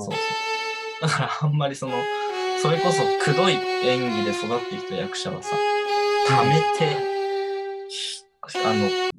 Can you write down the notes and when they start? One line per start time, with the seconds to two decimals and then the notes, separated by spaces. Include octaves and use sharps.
0.11 A4
1.88 G#4
2.32 F#4
2.77 G4
3.22 F#4
3.66 F#4
4.10 F4
4.55 F#4
5.43 G#4
5.88 G#4
6.78 G4
8.55 F#4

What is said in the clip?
そうそう。だからあんまりその、それこそくどい演技で育ってきた役者はさ、溜めて、ひあの、